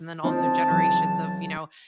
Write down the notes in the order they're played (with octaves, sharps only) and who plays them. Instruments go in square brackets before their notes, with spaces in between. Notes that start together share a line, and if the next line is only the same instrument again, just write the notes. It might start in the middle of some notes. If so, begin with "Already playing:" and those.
[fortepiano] F3 C4 D#4 [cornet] A5
[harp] C#2 E3 F#3